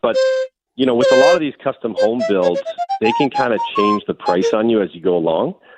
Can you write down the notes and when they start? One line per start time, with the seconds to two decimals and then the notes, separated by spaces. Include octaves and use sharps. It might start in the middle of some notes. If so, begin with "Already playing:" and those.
0.14 C5
1.01 C#5
1.05 C5
1.97 C5
2.20 E5
2.42 C#5
2.55 C#5
2.65 E5
2.78 F5
2.89 G5
3.04 G#5
3.11 A#5
3.20 G#5
3.34 G#5
3.58 A#5
3.75 C#6
3.80 C6
4.26 G#5
4.42 A#4